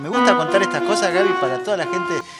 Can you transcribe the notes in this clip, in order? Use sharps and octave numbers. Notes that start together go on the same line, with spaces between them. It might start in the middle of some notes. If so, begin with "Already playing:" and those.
B3
F4
F4
F#4
F4